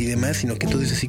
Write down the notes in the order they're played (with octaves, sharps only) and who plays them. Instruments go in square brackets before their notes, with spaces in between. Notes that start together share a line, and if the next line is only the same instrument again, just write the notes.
[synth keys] G2
E3 A3